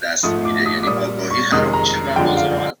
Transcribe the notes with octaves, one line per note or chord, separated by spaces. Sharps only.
G#2 F3 A3 D#6
D6
D#6
D6
A#2 G3 D#6
C#6
F2 C3 D#3 G#3 D#6
A#5
F#2 D3 F3 G#3 G5
F5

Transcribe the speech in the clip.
دست میره. یعنی آگاهی خراب میشه و بازار هم از